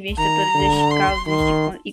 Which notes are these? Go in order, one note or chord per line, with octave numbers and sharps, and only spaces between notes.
D#3 A#5
D3
C6
D#3 C6